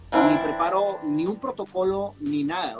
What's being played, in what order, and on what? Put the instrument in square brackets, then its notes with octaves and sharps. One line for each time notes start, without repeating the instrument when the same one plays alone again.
[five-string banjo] E3 C4 D4 E4